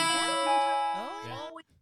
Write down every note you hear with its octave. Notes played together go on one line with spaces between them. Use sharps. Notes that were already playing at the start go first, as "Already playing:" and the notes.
Already playing: E4
F5
C#5
G#5